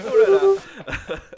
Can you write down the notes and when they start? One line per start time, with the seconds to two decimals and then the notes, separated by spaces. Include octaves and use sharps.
0.13 A4
0.27 G4
0.41 G4